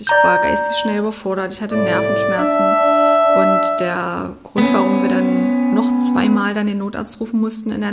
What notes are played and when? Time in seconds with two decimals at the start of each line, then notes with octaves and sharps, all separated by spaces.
0.07 D5 A#5 G6
1.72 C2 A2 D5
2.38 D4 E5
4.58 B3 C#4